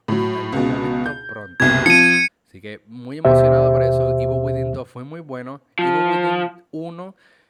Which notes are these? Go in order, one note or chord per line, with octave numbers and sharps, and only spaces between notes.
A2 F#3
C#2 B2
G6
F#1 C2 B2 G#6
F3 C4 C#7 D#7
D#2 B2 G4 C5 E5
F3